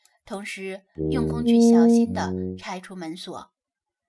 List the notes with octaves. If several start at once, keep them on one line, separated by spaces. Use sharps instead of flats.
D#2
A#3
F#2